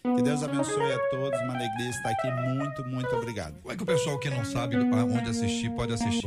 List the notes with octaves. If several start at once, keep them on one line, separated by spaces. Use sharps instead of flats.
B3
C#4
D#4
G#4
A#4
C#5
E5
G5
G#5
G#5
G5
E5
D#5
E5
D#5
B4
A#4
B4
C#4
B3
A#3
A#3